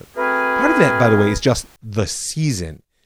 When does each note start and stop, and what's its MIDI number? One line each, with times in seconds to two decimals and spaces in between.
0.16 1.35 57
0.16 1.35 60
0.16 1.35 66
0.16 1.35 68
0.16 1.35 70
0.16 1.35 71